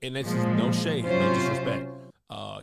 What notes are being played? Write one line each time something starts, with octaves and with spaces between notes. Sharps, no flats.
A#2 F3 G#3
C3 F#3 C#4 F4 C5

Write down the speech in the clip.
and this is no shade, no disrespect. Uh,